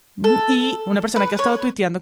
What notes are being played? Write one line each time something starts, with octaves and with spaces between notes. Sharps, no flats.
A4
B4
C#5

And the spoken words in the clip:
Y una persona que ha estado tuiteando